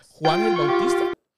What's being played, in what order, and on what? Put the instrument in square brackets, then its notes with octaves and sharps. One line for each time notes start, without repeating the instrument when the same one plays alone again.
[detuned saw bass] F4 [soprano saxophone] G5
[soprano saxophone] C#6
G4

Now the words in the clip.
Juan el Bautista